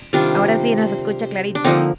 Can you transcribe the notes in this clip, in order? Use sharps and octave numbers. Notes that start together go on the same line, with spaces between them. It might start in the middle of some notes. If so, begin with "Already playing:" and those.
C3 D#3 G3 D4 F4
D4
D3 F3 A#3 C4 D#4